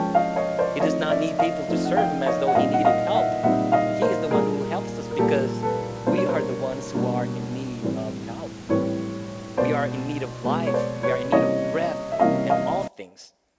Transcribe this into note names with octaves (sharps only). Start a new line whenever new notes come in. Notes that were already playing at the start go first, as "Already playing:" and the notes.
Already playing: F3 G#3 C#4 G5 A5
D#5 F5
C#5 D#5
C5 D5
F3 A3 C4 D#4 C#5 D#5
D5 E5
D#5 F5
F3 A3 C4 D#4
F#5
F5 G5
C#5 D#5
F#5
A#2 G3 C4 D#4 D#5 F5
F#5
D#5 F5
E5 F#5
A#2 G3 C4 D#4 E5 F#5
D#5 F5
A#4 C5
A#2 G3 A#3 G#4 A#4
A#4
A#2 G3 A#3 G4 A4
A4 B4
B2 G3 A#3 D4 C5
C#5
A#4 C5
B2 G3 A#3 D4
A2 E3 G3 C4
A2 E3 G3 C4 B4 C#5
B2 G#3 B3 C5 D5
B2 G#3 B3
C#5
C5 D5
B4 C#5
C3 E3 G3 A#3 C#4 C#5 D#5
E5
C3 E3 G3 A#3 C#4 D#5 F5
D#5 F5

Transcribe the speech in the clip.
He does not need people to serve him as though he needed help. He is the one who helps us because we are the ones who are in need of help. We are in need of life, we are in need of breath and all things.